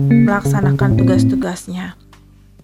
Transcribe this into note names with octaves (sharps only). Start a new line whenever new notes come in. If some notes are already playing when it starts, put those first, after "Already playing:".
Already playing: C#3
A#3
C#3
C#3
C3
A2
A#2 C4
A2